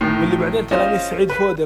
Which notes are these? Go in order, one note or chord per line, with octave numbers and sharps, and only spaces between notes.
A2 D#3
C#4 F4 C5 D#5
B4